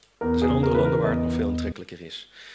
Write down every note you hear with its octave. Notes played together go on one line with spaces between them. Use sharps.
E2 A#4
G#4
C#3
A#4
E3 B4
A#4
E2 D#5
E2